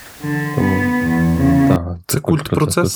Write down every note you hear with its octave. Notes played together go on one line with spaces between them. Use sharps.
D3
B3
E2
C#3